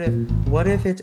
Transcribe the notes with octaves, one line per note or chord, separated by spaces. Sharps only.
A#2
G#1
A#1
D1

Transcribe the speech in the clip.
if what if it's